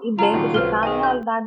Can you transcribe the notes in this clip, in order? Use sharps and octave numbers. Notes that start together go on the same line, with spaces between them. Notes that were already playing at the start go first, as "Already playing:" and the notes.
C#3 F#3 F4 A5 A#5
A#2 D#3 G3
B1 C4 B4 F6 G7
D#3 G#4 G#5
G6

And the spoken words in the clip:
e dentro de cada realidade